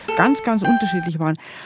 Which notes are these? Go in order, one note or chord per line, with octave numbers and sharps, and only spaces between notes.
A4
G5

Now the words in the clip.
ganz, ganz unterschiedlich waren.